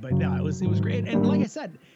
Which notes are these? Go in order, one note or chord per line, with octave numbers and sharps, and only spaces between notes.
F#2 C#3 F#3
G#2 D#3 F#3
G#2 D#3 G3 A#3 D4